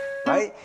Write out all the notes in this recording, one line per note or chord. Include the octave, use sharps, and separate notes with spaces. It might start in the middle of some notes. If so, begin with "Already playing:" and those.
Already playing: C#5
C#4